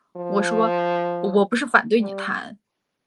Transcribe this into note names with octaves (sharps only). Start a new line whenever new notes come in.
F3
G3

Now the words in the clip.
我说我不是反对你谈，